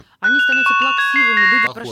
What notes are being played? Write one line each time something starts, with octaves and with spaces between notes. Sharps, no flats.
F#6
F7
E7
C#6
F7
G#6
C7
A#6